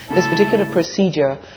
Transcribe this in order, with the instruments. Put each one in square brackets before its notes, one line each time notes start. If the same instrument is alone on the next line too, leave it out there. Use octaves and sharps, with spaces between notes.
[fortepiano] A2 C#3 [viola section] E4 [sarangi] A4